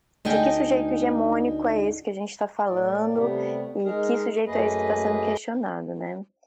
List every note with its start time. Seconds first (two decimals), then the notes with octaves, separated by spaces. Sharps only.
0.25 D2 D#4 D#5 G5 G#5
2.66 A2 D5
3.14 C3 G3 A3 B3
3.85 G#3 D#4 G#4 A#4
4.47 F#2 A3 A#3 G#4 B4 D#5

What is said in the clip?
de que sujeito hegemônico é esse que a gente está falando e que sujeito é esse que está sendo questionado, né?